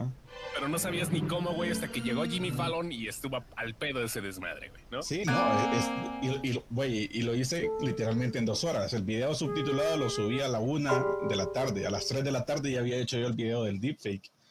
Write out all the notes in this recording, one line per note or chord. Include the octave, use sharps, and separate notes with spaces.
B4 C5 D5 G5 A5 C6
G#2 D3 E3 F#3 G3
F#2 A3 B4 G6
A#3 F6
B2 D3 E6
A#3 C4 D5 F#5 G#5
A4
G#4
G4 G#4 D5 B5 C6 F6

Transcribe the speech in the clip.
¿eh? Pero no sabías ni cómo, güey, hasta que llegó Jimmy Fallon y estuvo al pedo de ese desmadre, güey, ¿no? Sí, no, es, y, y, y lo hice literalmente en dos horas. El video subtitulado lo subí a la una de la tarde. A las tres de la tarde ya había hecho yo el video del deepfake